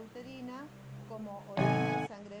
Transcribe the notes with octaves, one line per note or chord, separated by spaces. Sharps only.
G#1 C3 F#3 A4 F#5 G#5